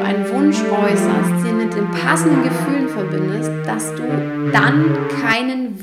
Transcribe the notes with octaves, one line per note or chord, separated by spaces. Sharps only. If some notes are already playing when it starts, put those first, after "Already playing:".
Already playing: G3
A3
F3
F3
E3
D#3
D3
C#3
D3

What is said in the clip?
einen Wunsch äußerst, sie mit den passenden Gefühlen verbindest, dass du dann keinen